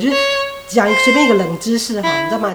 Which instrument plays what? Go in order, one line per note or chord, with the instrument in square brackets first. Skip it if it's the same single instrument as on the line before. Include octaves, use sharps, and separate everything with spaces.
[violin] C#5
C5
E4